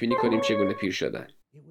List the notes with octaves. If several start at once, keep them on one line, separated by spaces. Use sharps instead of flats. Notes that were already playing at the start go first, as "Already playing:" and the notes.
C5
A4
B3
C#5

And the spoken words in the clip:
بینی کنیم چگونه پیر شدن.